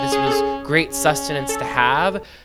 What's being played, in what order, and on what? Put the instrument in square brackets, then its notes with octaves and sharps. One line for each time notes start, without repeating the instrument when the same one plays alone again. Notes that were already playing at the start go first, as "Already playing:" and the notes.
Already playing: [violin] C#4
[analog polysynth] G#4
A4
G#4
[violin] C#4
[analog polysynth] A4